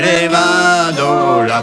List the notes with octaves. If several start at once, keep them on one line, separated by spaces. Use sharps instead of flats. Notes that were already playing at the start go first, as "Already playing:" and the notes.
Already playing: E4
F4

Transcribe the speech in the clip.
levado la